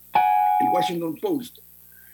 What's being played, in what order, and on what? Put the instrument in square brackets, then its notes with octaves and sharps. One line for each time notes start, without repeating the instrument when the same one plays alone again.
[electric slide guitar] F#5 G#5